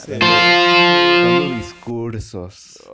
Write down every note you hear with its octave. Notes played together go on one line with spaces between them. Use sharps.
F4 C5